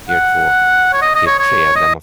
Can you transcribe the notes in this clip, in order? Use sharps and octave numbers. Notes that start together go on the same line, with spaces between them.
F#5
C#5
D#5
D#5
C#5
C#5
D#5